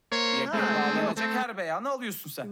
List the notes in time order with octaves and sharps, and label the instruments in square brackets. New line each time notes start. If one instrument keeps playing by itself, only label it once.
[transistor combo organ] A#3 C5 [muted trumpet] C#5
[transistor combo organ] G#3 A3 [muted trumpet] C4
[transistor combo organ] A3 [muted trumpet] C4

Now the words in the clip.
Ya, Ha, bağlanacak her beyanı alıyorsun sen.